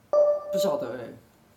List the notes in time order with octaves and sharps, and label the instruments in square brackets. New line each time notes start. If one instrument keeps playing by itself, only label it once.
[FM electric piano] D5